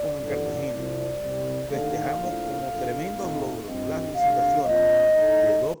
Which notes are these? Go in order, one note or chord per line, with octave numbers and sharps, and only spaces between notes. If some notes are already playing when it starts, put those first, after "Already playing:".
Already playing: D5
A1 G2 D3 A3
C2 C3 F3
C2 C3 G3
D#2 D3 A3 F5
A2 F3 A#3 D4
A#1 A#2 A3 D#4
A#2 A3 C4 D#4
G2 F3 C4 D#5
D2 C3 G3 D4 F5
A#1 A#2 F3 C4 D#5
A2 A3 D#4